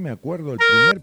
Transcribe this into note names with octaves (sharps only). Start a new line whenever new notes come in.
A#4